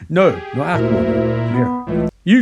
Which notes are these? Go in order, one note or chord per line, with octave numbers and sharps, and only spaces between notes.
G4 G#4
D2 A#2 E4 A#4
B3
C#2 A2 E3 A3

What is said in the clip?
No, not Aquawoman. Mera. You